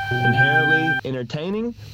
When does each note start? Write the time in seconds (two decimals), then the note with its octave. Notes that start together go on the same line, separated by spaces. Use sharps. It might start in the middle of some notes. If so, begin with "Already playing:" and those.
Already playing: G5
0.11 B2
0.35 C#3
0.41 C3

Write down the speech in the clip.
Inherently entertaining,